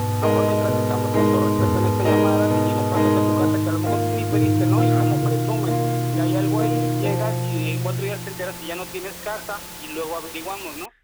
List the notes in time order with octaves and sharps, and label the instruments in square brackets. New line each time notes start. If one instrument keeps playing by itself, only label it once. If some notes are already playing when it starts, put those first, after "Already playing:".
Already playing: [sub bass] G#2 [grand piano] B2
[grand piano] G#3 D#4 A#4 D#5
B2
G#3 D#4 A#4 D#5
[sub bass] G#2 [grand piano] B2
[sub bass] F#2
G#2
[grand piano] G#3 D#4 A#4 D#5
B2
G#3 D#4 A#4 D#5
D#3
A#3 F4
[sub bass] A#2 [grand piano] D#3
[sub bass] G#2
A#2
[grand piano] A#3 F4
[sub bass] C#3
[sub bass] B2 [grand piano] D#3
[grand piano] A#3 F4
D#3
A#3 F4
F3